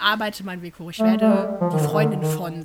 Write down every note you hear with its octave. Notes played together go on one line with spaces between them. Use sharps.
A3
A3
G3
F3
D#3
D3
D#3
D3
D#3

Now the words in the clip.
arbeite meinen Weg hoch. Ich werde die Freundin von